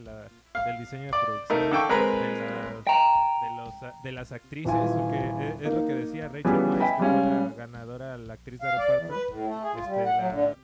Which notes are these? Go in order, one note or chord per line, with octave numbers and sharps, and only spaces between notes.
F5
D5
A3 D#4 A#4
D3 A4 G5 C#6
G#3 C4 A#4 B4 A#5 B5
G5 A#5
D#1 E3 E4 F4 G#5
A#3 D#4
E3 F3 G3 B3 C#4 G#4
D#5 E5 G5 G#5 B5
G3 G#3 C#4 F5
F5
D5
E2
B4
A2
A3
G#4
F4
G3
F#5
F#3
D3